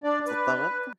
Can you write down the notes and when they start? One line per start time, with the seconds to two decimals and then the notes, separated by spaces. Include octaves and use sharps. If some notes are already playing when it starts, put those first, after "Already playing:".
0.04 D4 D5
0.27 B4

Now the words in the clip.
Exactamente.